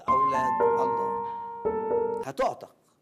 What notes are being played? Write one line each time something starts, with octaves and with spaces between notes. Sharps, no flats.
C6
A5
A#4
A4
A#4